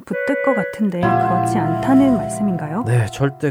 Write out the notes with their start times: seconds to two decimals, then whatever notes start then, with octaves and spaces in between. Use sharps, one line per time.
0.12 B4 C#5
1.03 C#2 A#2 F3 E4 F4 G4 F5 F#5